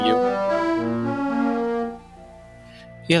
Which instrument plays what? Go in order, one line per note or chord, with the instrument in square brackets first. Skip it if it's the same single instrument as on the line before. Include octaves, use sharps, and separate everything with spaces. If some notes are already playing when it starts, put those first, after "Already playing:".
Already playing: [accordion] B3
G3
E4
A#2
C#4
A#3